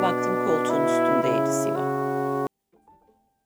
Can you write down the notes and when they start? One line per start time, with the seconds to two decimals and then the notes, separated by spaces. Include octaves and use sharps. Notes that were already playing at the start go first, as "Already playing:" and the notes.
Already playing: B2 D4
0.70 E4
1.23 C#3 E4
1.75 C#3 F#4